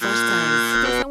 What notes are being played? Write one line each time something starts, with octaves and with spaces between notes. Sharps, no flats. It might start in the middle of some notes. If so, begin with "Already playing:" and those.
Already playing: A#2
B2